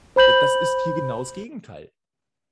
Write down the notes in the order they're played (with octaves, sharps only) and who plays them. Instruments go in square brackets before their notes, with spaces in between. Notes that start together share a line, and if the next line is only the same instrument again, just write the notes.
[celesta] C5 B5 G6 F#7